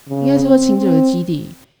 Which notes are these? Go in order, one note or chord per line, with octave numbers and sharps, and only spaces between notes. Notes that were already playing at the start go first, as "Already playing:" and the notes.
C#3
C4
C4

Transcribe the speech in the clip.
应该是说，琴酒的基底